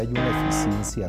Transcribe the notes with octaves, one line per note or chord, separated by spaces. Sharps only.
G#2 D#3